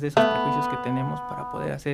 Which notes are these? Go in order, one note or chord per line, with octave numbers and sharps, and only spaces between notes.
A3 B3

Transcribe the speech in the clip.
de esos prejuicios que tenemos para poder hacer